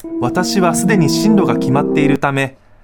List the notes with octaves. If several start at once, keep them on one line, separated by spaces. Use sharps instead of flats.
E4
A#3
A#3
A#3
E3
E4
E4
A#4
C4
G3
G4
C4